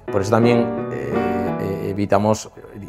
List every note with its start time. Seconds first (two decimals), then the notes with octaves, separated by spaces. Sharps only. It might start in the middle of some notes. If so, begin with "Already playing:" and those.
0.08 B2
0.43 G3 A#3 D4 F#4
0.77 B2
1.12 G3 A#3 D4 F#4
1.47 E3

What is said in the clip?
Por eso también eh, eh evitamos,